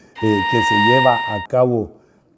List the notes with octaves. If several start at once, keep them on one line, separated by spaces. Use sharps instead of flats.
A#5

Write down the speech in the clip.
eh, que se lleva a cabo